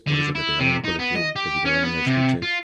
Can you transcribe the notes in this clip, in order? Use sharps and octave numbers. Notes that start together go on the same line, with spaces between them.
D3
E4
C3
D#4
B3
D#5
G4
C#4
B3
C3
F4